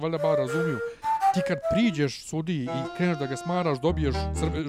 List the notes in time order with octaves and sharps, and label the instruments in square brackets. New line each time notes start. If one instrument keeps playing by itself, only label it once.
[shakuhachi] D5
A#4
A5
G5
C#5
E5
E4
[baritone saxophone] E3
F4
[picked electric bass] D#2
[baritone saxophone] G3
F2